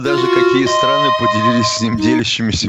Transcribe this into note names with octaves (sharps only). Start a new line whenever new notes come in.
F4
F#4
D#5 C6
D#4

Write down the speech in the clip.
даже, какие страны поделились с ним делящимися